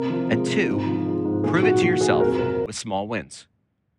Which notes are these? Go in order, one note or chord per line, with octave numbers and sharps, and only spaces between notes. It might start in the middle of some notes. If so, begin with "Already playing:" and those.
Already playing: C3 A#4
F3
G#3
C3
G#2
F3
G#3
G#2
A#2 G#4
F#3 F#4
A#2 F#4
F#3 G#4
F2 A#4
C3 A#4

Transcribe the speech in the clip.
and two, prove it to yourself with small wins.